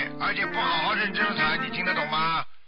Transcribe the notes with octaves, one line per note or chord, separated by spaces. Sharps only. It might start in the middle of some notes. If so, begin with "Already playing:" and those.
Already playing: D3 A#3 C4 D4
F3 D#4
D4
C4
F3 D4
G3
A3
A#3 D#4
D#4
A#3
C4
A#3
D#4
A3 D4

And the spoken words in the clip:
而且不好好认真的谈，你听得懂吗？